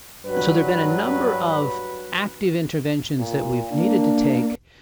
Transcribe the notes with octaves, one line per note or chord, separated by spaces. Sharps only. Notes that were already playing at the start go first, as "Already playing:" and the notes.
G2 F#3 B4
A#2
A#3 D4